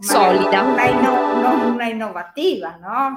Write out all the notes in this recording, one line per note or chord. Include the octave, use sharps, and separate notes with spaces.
D4 G4 G#4 B4 E5 A5